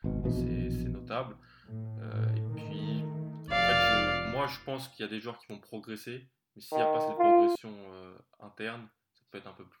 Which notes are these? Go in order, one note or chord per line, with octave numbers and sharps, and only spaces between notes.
G#1 B2
A#1 B2 E3
A2
A2
D#3 A3
F1 D5 F5
D#3
F4